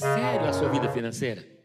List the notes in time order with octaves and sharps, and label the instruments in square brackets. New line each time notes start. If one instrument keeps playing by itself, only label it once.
[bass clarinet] C#3 [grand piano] D#5
[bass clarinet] B2
[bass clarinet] A#2 [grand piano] C#5
[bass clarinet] F#2 [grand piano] A#4
[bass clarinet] G#2 [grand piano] B4
[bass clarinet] B2
C#3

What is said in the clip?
sério a sua vida financeira?